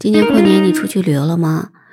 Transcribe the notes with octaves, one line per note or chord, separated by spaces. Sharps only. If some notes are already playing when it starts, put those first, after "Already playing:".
D#4
A#4
C#4
F4
D#4